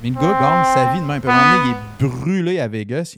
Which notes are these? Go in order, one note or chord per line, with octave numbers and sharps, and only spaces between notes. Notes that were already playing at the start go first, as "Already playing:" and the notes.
C4
B3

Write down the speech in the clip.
Mais le gars gagne sa vie de même. À un moment donné, il est brûlé à Vegas.